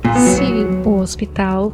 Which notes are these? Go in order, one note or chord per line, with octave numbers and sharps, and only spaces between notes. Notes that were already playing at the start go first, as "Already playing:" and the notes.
A#2
B3
F#3
F#3